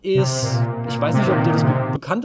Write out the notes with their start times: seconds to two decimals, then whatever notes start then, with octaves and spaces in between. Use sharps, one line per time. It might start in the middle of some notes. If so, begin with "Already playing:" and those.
0.15 C3
0.42 A#2
0.85 A#2
0.99 A#2
1.13 C3
1.26 A#2 D#3
1.45 A#2 D#3
1.63 C3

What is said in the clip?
ist ich weiß nicht, ob dir das be bekannt